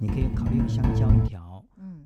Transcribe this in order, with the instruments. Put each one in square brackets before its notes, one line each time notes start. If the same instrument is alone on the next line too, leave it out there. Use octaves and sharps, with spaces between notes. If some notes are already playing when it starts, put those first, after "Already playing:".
[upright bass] F2
A2
A#2
A#2
A2
A2
A2